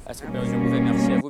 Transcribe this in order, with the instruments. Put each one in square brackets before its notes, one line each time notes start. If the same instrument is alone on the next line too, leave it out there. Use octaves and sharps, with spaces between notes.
[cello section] B2 G3 A#3 C#4